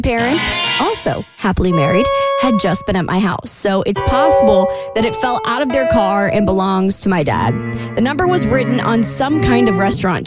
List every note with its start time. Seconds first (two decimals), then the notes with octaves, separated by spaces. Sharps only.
0.19 B1
0.34 G#3 B3
0.52 F4
0.64 E4 A#4
1.73 C#5
3.96 G4 B4 C#5
4.99 A4
5.70 E4 E5
7.26 A#2 A3
8.23 C#3 G#3
9.28 A#2 G4